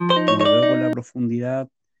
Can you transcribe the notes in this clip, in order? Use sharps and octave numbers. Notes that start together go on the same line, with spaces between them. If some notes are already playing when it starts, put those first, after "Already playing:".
Already playing: F3
C5
D#4
C#5
D#4 C#5
D5
D#4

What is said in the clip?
no lo veo con la profundidad